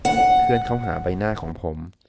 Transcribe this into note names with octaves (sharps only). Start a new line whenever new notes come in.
F#5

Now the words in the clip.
เคลื่อนเข้าหาใบหน้าของผม